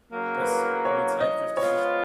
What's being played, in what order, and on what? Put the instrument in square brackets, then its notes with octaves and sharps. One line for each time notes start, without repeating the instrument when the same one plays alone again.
[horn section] C#3 F#3 A#3
[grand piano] B4
A#4
C#5
D#5
[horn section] F3 G#3 B3 F4 [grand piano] C#5